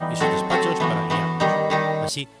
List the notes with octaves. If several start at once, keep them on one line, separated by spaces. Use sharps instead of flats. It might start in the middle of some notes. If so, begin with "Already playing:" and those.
Already playing: E3 G3 B3 D#4
F#3 C4 F#4 A4
F#3 C4 F#4 A4
E3 B3 F#4
E3 B3 F#4
D#3 G3 D#4
D#3 G3 D#4